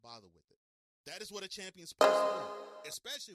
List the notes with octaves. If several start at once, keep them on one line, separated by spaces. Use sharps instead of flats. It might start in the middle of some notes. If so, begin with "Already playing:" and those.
G#3 C5 D#5